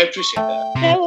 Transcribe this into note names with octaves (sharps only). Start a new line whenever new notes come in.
C#6
A3 G5
C3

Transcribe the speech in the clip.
appreciate that. No